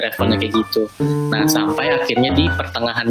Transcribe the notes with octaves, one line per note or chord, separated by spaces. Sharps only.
G2
A6
D6
D3
D#3
A#4
B4
F#5
F2
F#6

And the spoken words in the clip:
responnya kayak gitu. Nah sampai akhirnya di pertengahan